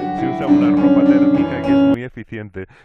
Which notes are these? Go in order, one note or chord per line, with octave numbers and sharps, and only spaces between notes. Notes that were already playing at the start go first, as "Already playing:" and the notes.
Already playing: G2 D3 F#3 F#4 G4
E4
G2 D3 F#3 D4
C#4
D4
F#2 E3 C#4
C#4